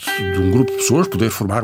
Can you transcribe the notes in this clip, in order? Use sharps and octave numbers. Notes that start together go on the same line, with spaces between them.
G4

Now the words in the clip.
de um grupo de pessoas poder formar